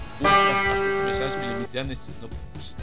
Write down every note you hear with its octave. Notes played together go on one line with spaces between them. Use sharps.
G3 G4